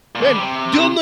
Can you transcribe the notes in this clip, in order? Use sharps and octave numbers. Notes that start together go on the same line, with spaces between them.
A#2
E2
D3
G3
C3